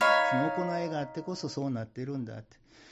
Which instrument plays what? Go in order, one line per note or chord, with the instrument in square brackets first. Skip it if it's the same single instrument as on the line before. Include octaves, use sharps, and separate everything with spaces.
[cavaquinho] D#4 C#5 F5 B5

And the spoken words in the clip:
その行いがあってこそそうなっているんだって。